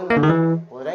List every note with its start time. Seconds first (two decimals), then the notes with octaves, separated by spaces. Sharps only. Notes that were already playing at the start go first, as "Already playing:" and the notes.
0.10 A#3
0.17 D3
0.23 D#3
0.30 E3